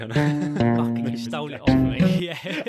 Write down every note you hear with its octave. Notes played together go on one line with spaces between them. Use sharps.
D3
A#2
F1 B1 C3 C4
E3 F#3